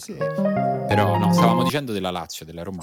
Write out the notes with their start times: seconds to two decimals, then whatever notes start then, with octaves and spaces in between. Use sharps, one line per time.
0.20 D#3 C#5
0.38 G3
0.45 D#5
0.56 C3 F5
0.74 C3
0.90 G#2 G#5
1.08 F3
1.14 A#5
1.25 F3
1.38 C6
1.43 F3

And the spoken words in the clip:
Sì. Però no, stavamo dicendo della Lazio, della Roma.